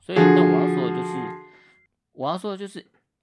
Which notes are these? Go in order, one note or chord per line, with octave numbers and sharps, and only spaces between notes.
D3 F3 F#4 G#4